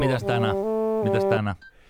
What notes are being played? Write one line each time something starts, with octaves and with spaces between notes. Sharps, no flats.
G3
A3
G3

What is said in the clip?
Mitäs tänään? Mitäs tänään?